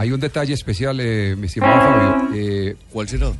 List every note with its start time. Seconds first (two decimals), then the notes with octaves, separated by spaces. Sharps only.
1.62 C4 C#4 E4